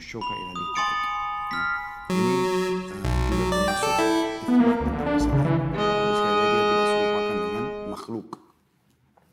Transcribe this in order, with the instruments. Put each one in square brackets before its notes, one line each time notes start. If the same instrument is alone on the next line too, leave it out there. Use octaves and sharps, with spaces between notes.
[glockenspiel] B5 F7
D#6
G#5 C6 D#6 A6 C#7 D7
F6 B6
[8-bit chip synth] F#3
B1
F#3
D5
G5
A4
E4
[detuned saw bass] B3
A#3
D2
D3
D4
A1
C#3
E3
[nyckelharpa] G#3 D#5